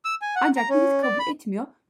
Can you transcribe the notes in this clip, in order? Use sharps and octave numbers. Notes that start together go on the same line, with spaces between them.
E6
G#5
F#5
A#5
C#4
D5
B5